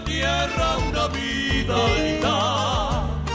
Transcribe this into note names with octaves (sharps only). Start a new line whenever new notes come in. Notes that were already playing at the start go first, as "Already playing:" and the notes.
A#3
G#4
D#4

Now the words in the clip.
tierra, una vida alita,